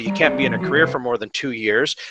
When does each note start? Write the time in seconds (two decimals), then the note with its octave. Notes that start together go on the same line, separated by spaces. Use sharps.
0.06 G3 A#5
0.21 B3 C4 D#4 G#4 D5
0.42 A#2 F3 G3 A#5
0.61 E3 F#3
0.73 F2 C3 A3 B4 C5